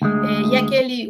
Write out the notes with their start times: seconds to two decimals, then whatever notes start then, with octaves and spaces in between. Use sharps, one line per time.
0.02 D2 G#3